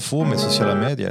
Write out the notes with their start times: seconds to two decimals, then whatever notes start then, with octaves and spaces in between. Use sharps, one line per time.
0.20 A#2 C#3 G#3
0.38 G#4 E5
0.60 G4 G#4 G5 D6 E6 F#6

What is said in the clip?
få med sociala medier.